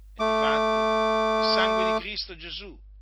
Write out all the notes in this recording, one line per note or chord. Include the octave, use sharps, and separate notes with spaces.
A3 D6